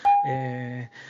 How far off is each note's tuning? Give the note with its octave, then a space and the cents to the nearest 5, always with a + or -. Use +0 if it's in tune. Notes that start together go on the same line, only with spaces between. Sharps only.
G#5 -40